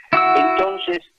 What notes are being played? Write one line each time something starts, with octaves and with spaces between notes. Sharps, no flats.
E4 F#4 F#5 E6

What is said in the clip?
Entonces,